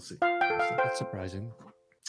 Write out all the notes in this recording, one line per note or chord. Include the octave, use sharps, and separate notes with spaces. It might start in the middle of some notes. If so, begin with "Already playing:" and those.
F4 F5
G5
A4
F5
C5 G5